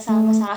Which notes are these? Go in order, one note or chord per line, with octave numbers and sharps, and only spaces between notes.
A3